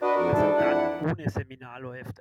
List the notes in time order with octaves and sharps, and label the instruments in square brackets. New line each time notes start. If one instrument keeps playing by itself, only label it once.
[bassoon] D4 [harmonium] F#4 B4 D#5
[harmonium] F2 F#4 A#4
G#2 E3 A4
F2 E4 F#5